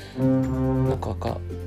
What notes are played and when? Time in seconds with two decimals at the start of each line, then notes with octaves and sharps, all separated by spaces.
0.18 C3
0.52 C3